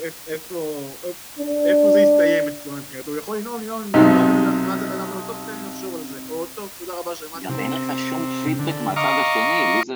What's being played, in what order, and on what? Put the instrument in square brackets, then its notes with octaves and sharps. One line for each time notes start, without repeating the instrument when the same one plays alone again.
[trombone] D4
[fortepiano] B1 C3 D#4
[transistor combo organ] C3
D3
D#5 F5 A#5 C#6 D6